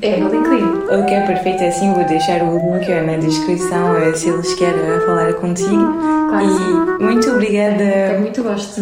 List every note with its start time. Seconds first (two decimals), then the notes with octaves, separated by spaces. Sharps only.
0.16 D#4
0.31 D#4
0.45 E4
0.60 E4
0.73 G4
0.88 B4
0.97 E5
1.02 F#5
1.17 G5
1.30 F#5
1.45 F#5
1.58 G5
2.54 D#5
2.59 E5
2.73 D#5
2.87 B4
3.11 D#4
3.15 E4
3.30 D#4
3.58 F#4
3.73 G4
3.87 A4
4.02 B4
4.22 E4
4.30 F#4
4.44 F#4
4.58 F#4
4.72 G4
4.86 A4
5.58 G4
5.72 E4
5.86 D#4
5.94 E4
6.02 D#4
6.43 D#4
6.57 F#4
6.72 E4
6.86 F#4
7.00 F#4
7.14 A4
7.29 B4